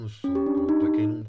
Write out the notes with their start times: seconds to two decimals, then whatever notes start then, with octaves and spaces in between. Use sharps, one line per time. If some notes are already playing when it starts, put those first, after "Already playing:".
0.24 C#4
0.35 G4
0.46 D4
0.58 G4
0.69 D#4